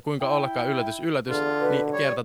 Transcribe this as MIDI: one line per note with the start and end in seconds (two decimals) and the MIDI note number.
0.21 1.01 64
0.21 1.01 79
1.29 1.50 40
1.29 1.94 50
1.29 1.71 65
1.61 1.91 47
1.61 1.82 71
1.93 2.11 55
1.93 2.13 73
1.93 2.14 74